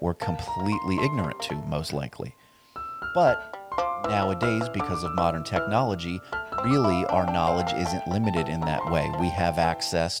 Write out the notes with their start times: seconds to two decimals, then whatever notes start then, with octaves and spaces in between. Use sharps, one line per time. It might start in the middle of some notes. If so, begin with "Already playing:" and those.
0.21 A#3 A5
0.48 A#5
0.60 A#3
0.72 C6
0.98 A3 C6
1.19 F3
1.24 G3
1.40 A#3
1.50 A3
2.76 E6
3.02 F6
3.27 A3 F6
3.53 G3
3.72 C6
3.78 F3 D6
4.04 E3 E6
4.22 F3
4.42 E3 F6
4.61 E3
4.79 D3 D6
4.94 D6
5.05 E6
5.18 E3
5.56 E3 F6
6.32 A3 F6
6.52 E6
6.58 C4
6.64 E6
6.71 D6
6.84 E4
6.91 F5
7.09 D4 G5
7.28 D4 G5
7.47 C4 F5
7.60 A3
7.67 A#3 F5
7.85 A3 G5
8.11 G3
8.24 A5
8.37 E3
8.61 D3 A#5
8.78 F3 C6
8.87 E3
9.01 A5
9.13 F3
9.20 G5
9.38 F3
9.64 E3